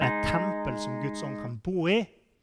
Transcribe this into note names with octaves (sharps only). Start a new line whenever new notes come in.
G#3 D#4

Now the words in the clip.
er et tempel som Guds ånd kan bo i.